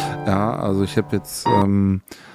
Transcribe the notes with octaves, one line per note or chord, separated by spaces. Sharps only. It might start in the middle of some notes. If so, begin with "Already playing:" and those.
Already playing: F2 D3 G5
C3 E3 A#5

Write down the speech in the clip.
Ja, also ich habe jetzt ähm,